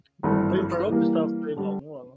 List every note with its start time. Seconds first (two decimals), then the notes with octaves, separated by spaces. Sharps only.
0.23 G#1 G2 E3 A3
0.89 E3 G3 A#3
1.56 D3 G3